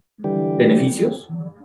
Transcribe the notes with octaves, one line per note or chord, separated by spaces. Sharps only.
D3 E3 G3 G4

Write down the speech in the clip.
beneficios